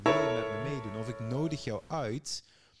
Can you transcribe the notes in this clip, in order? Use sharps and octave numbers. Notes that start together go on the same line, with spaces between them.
E4 A4 A#4 C#5 E5 A5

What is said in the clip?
Wil je met me meedoen? Of ik nodig jou uit